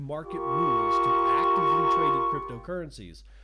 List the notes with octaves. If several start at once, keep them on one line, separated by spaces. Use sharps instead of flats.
F4 G4 A#4 C#6